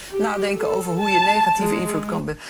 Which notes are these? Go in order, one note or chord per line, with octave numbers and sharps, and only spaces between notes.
G4
A4
A5
G#3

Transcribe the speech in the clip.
nadenken over hoe je negatieve invloed kan...